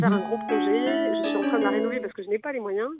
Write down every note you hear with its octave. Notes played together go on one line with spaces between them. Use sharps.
A3 G#4 G#5
D4 F#4 G#4 F#5
A3 E4 E5
D4 G#4 D5
C#4 C#5
A3 B4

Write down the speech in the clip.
faire un gros projet. Je suis en train de la rénover parce que je n'ai pas les moyens.